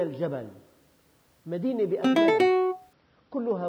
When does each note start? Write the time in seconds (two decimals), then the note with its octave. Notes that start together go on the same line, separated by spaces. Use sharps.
2.04 C4
2.16 E4
2.28 A4
2.40 F#4